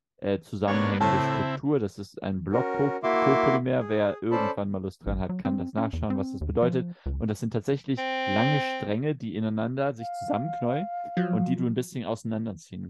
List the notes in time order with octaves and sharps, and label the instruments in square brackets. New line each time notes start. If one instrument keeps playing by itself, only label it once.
[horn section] C3 C#5 [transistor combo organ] A#3 B3 D4
[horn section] A2 [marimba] C#3 [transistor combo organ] C4 E4 [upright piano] A5
[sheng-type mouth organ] C#4 F#4 A#4
A#3 E4 F#4 E5 C6 D6
G#4
C#4 A4 C5 D5 A5 B5
[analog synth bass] A1
F#3
C4
C#4
E2
C4
D#2
F3
C#2
[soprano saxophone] C4
[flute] F5
[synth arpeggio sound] F3 F#3